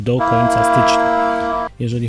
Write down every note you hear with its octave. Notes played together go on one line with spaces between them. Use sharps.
A#3 E4